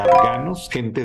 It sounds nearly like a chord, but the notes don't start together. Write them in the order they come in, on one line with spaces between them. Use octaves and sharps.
C5 F5 B5 F#5 D6